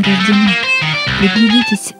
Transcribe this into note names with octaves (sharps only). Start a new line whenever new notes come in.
C#3
A3
C4
A#3
C5
D#3
D5
C2
F#3
A#4
G#4
A5